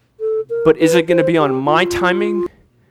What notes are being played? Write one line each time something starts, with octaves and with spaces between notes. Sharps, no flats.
A4
A#4
B4
C5
G4
F4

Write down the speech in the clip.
but is it going to be on my timing